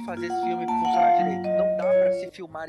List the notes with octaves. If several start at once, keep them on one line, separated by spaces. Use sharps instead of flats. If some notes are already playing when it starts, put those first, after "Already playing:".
Already playing: A#3
F4
F#5
A#3
A#3 A5
F#5
F4 F5
F#3
F#3 D#5
F#3
C#5
F4